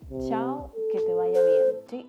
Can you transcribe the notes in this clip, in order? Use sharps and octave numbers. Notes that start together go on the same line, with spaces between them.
C3
A4
C5